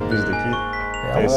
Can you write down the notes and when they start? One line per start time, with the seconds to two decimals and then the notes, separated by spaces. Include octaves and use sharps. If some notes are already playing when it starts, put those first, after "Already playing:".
Already playing: G#2 G#3 A#3
0.12 F#6
0.33 G#5
0.53 C#6
0.73 B6
0.94 F7